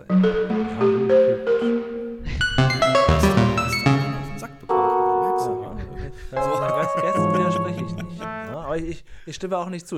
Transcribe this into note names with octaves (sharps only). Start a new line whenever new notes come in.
F#3
A4
A3
G4
C5
A#4
A#3
F#6
C3
C7
E5
C#5
D#2
G3
A#2
E6
C#7
C#3
A#3 B3 F#4 A4
C5 E5 G#5 C6
C#5 D#5
G#2 E3 F3
A3